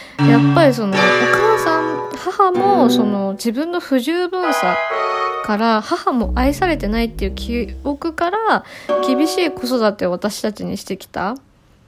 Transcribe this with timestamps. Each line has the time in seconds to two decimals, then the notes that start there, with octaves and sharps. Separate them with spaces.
0.19 C#3
0.93 B2 G#4 D5
2.54 B2 G3 B3
4.44 B4 D#5 E5 G5 G#5 C6
4.90 F#4 A4 A#4 C#5 D#5
6.23 B1
6.45 F1
6.92 G#1
7.21 C2
8.89 F#4 D5